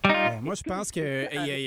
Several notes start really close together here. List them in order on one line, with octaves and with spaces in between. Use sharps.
G3 D#4 F4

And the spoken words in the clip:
Ben, moi, je pense que